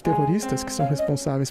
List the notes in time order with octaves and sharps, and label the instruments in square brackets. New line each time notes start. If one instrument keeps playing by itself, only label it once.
[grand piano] G#3 [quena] G#5
[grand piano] C4
[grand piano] C#4 [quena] F5
[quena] D#5